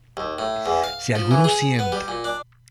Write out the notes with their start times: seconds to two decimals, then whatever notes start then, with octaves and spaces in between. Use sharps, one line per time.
0.17 D#2
0.39 A2
0.66 E2
0.84 F5
1.15 F3
1.31 E3
1.44 G#4
1.79 B3
1.92 G3
2.08 A#2
2.24 D4